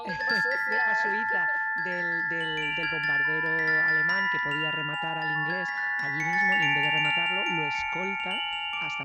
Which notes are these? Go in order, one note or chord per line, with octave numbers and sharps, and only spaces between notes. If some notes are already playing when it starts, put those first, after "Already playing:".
Already playing: A5
G#6
A6
F6 G#6
B6
A5 A6
G#6
F6
A6
A5 A6
G#6
B6
F6 A6
G#6
A6
A5 F#7
D7
F7
F6 G#6
A6
B5
A6
B6
F6 A6
A6
B5 B6
F6 F7
G#5 F7
A6
C#6
G#6
B6
F#6 A6
B6
G#5 C#7
A6
B6
F7
A5 D7
F7
D7
F6 F7
F7
A5 D7
C#7
F6 C#7
D7
F7
G#5 F#7
F7
D6 D7